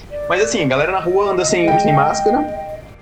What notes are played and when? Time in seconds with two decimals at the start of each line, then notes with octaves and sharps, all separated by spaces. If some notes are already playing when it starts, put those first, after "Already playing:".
0.11 D5
0.75 D#5
1.64 G#3 G5